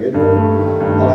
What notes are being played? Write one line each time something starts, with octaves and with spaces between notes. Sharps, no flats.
G2
A3
D#3
G2